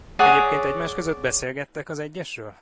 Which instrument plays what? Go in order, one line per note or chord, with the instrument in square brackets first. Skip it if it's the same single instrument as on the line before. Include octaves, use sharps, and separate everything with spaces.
[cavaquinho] G#4 C#5 D5 F#5